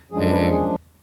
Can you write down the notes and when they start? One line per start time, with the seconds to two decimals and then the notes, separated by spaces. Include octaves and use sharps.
0.11 F#2 F3 G#3 D4 G#4
0.21 A4
0.31 B4
0.40 A4
0.51 G#4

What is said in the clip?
אה,